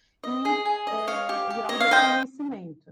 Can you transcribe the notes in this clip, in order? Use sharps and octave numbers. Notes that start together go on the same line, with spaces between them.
D#5
G#4
G#4
D#5
C#5 F5
G4
G4
C#5 D#5
F5
C5 D#5 G5